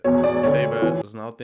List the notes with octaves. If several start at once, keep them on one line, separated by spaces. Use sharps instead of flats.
E2 B2 C#5
D5
D2 D3 C#5
E3